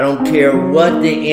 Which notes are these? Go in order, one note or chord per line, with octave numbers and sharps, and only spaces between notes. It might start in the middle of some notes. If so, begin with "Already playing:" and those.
C4 D#4
F#3
A#3 D#4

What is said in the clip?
don't care what the